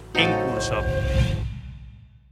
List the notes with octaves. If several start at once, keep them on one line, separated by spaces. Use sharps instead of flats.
A2 C#3 F#3 D#4 F#4 A4 C5 G#5